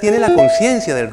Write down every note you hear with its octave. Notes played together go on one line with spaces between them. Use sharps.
G#4
G#4
F4
E5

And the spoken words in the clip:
tiene la conciencia del